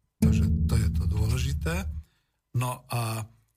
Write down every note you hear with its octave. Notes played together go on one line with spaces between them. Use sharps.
D1 E2 A3